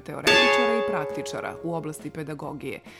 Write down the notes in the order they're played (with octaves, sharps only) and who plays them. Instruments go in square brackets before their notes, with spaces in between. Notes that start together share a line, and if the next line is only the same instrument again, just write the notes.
[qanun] G#4 B4 C#5 A5